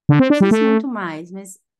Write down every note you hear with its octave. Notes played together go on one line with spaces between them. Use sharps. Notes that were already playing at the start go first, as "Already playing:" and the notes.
D3
C4
D4
G3
A3